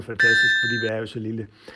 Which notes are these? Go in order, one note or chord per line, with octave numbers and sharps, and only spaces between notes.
G6 A6